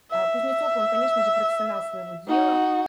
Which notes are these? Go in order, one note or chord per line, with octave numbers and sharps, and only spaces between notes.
E5
D#4 F#4